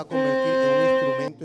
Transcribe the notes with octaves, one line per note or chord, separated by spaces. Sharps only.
C4